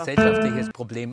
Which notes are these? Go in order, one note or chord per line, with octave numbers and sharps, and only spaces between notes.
A3